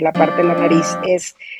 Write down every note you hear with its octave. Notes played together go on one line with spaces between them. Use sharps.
F3 D4
F2
D4
F3